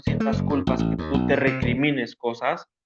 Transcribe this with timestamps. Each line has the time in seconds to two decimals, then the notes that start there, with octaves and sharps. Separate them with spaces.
0.07 D#1
0.20 A3
0.32 F#1
0.49 F#2
0.67 A#1
0.79 A1
0.98 D#2
1.14 B1
1.34 A#2
1.47 C3
1.62 D1